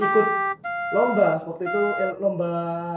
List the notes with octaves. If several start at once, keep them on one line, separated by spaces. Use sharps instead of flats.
G4
F5
F5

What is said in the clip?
ikut lomba. Waktu itu lomba